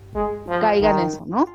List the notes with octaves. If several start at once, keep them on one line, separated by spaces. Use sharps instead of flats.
G#3
F3
D#3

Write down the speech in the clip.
caiga en eso, ¿no?